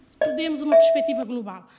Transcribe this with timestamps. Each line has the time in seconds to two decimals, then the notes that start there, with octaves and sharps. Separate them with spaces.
0.21 D#5
0.72 E5